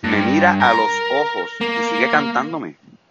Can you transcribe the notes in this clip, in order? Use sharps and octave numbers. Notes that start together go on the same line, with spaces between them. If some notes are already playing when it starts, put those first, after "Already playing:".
G2
A#4
A#3